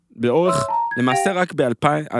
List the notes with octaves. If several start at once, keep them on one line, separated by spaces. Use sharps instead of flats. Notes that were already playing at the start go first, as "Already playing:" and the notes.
C#5 E5 C6 E6
A5 A#5
G#6
G4 F5 G5 A#6 D7 F7